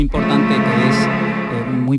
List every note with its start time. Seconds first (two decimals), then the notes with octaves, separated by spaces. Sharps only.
0.12 C#3 F3 G#3 A3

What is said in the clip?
importante que es eh, muy